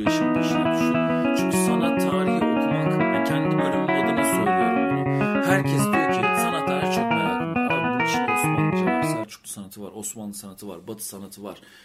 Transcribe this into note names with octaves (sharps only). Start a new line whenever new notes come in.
E3 D#4
B3
E3
B3 D#4
E3 E4
B3
E3 E4
B3
C#4
F#3
F#3
A#3
C#4
F#3
F#3
A#3
A#3 D#4
C#4
D#3
F#3
A#3 E4
C#4
D#3
F#3
C#4 D#4
F#3
F#3 E4
A#3
C#4 E4
F#3
F#3 F#4
A#3
C#4
C#3
C#3
G#3
C#4
C#3
C#3
G#3
C#4 F#4
F#3
F#3 G#4
A#3
C#4
F#3
F#3
A#3
E3 A#4
B3
E3
B3
E3 B4
B3
E3 A#4
B3
B3 G#4
D#3
D#3
F#3
B3 E4
D#3